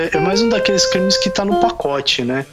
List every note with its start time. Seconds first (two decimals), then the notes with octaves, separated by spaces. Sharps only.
0.13 G4
0.33 A#4
0.52 C5
1.51 F4